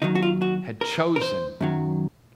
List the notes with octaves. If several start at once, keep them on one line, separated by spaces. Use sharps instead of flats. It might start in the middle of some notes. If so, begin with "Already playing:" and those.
D#2 D#3 F#3 D#4
F#4
F4
F#4
A#4
A#4
C5
F#2 D#3 F#3